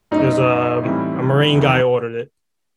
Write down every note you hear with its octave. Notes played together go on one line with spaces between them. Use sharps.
F#2 F#3 A3 D#4
A2 E3 G3 C4 E4
E2 C3 D#3